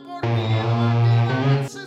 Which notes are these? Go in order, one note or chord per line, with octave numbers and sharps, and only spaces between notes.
A#2
A2
A2
A#2
C3
C#3